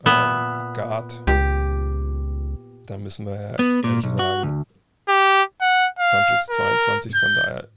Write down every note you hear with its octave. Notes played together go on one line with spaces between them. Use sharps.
A#2 B3 E5
C#2 G4
B3
A#2
B1
F#4
D2
G4
F#5
F5
A#4
G6